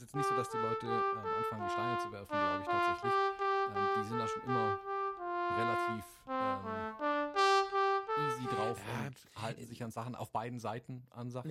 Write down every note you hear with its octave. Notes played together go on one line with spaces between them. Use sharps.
G4
A4
G4
A4
F4
D4
F4
G4
G4
G4
A4
G4
G4
F4
C4
A3
D4
G4
G4
A4
G4